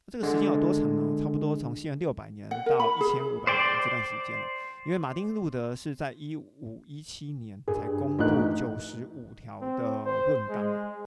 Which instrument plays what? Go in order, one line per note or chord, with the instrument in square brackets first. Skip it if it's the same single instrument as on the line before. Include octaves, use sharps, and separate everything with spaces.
[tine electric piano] D3 G#3
[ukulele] F#5
A#4
B5
G#4
[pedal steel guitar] C5 D5 G5
[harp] G2 [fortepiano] G#4
[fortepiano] A1 F#6 [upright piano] D#4 [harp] G4
[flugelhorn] C4
C5
G#3